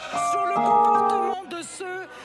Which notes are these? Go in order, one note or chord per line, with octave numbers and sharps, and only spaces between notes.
F5 D6
A#3 G#4 E5
A#3
G4